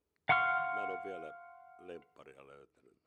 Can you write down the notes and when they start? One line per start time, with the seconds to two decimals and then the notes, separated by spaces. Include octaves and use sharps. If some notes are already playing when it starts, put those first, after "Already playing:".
0.29 F5 F#5 C6 C#6 F6